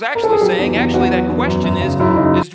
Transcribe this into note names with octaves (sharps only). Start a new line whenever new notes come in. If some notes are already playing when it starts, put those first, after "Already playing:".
A#4
A4
G#4
F#3 G4
E2
E2
E2 F#4
F#3
E2
F#2
F#2
C#3
F#2 E4
C#3 D#4